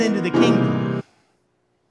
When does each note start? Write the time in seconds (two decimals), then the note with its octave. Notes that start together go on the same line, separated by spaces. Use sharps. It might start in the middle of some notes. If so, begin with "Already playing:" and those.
Already playing: E3 G#3 B3 D#4 A#4
0.33 C3 E3 G3 A#3 D#4 G#4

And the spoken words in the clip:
into the kingdom.